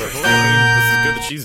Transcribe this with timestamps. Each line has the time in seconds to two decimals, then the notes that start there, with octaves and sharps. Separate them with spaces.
0.23 A#2 A#4 F#5 D6 G6